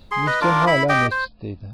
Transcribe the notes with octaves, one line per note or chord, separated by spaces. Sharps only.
G#4 C6
B4 D#5
D4 F4 A#4 D6
E4 B5
G4 D#5 G5
C5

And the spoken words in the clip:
Mihcen hala mescitteydi.